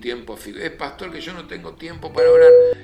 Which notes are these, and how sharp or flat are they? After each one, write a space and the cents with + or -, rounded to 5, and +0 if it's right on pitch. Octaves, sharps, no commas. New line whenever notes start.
B4 -10